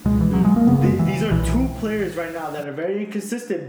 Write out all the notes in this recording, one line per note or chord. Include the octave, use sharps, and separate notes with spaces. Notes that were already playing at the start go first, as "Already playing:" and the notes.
C#2 B2 G#3
E3
F#3
G#3
A#3
F#1 F#2 C#3 B3
G#3
E3
B1 A#2 E3